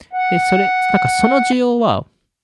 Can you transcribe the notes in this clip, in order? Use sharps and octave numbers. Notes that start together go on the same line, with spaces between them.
F#5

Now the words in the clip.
で、それ、なんかその需要は、